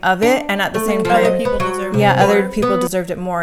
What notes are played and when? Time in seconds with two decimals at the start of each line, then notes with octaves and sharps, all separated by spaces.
0.23 D4
0.74 A3
1.05 F3
1.25 D#5
1.45 B3
1.60 F#3
1.94 C3
2.21 B4
2.62 B3